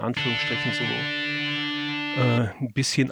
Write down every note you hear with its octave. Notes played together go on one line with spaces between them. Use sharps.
D4 A4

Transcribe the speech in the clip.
Anführungsstrichen so äh, ein bisschen